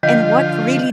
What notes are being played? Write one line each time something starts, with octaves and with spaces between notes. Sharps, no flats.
D3 F3 F4 D#5 G6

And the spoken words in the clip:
and what For really sure.